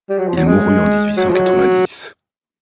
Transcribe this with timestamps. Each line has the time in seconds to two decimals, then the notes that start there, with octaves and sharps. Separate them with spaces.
0.10 G3
0.19 F#3
0.28 F3
0.36 F#3
0.46 G#3
1.17 F#3
1.30 F3
1.35 F#3